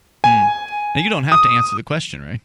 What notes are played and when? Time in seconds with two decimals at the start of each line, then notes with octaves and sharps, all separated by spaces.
0.24 G#5
1.32 D#6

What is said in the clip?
Hmm. Now you don't have to answer the question, right?